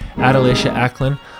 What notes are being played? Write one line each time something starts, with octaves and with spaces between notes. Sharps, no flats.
G#1 G3 A3 C4 D#4 G#4 A#4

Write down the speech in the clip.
Adelicia Acklen